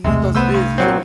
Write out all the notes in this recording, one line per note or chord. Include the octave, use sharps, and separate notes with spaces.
E1 C2 C3 G#3 A3
C2 A3 B3 C5 E6
G2
A#2 F#3 C4